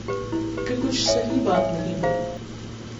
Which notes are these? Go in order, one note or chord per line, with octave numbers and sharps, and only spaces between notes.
G4 B4
E4
G4 B4
E4
A4 C#5 E5 G#5
E4
A4 C#5 E5 G#5
D#4
G#4 C5 F5 A#5